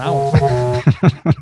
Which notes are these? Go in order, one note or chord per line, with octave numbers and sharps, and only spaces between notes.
C#3
D#3
C#3
B2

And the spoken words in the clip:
hours.